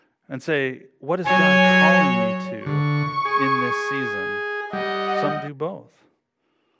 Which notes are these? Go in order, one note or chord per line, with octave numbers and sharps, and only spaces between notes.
F#3 C#5 G#5
D3 C#6
G#4
G3 D#5 F#5